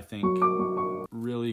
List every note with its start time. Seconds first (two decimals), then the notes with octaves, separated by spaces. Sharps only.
0.23 F#3 C#6
0.42 D6
0.59 F#3 C#6
0.77 C#6